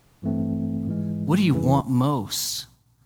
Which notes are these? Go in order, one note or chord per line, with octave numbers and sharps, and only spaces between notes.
A1 G2 E3 A3 C4
G#2 E3 G#3
F2 C#3 E3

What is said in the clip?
What do you want most?